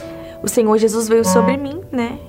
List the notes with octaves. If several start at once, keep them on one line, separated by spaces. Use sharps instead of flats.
F#3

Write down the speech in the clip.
o Senhor Jesus veio sobre mim, né?